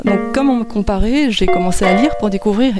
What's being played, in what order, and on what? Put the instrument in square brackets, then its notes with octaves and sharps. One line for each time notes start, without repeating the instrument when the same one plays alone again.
[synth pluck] G#3 G#4 D5 [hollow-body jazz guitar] A#3
[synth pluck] F#4 [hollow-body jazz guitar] F5
[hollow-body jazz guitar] B4 D5 F5 [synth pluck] F#5 C#6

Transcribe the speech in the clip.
Donc comme on me comparait, j'ai commencé à lire pour découvrir.